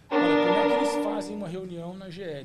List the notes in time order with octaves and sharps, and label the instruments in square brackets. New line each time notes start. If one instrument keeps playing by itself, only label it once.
[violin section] B3 D4 A#4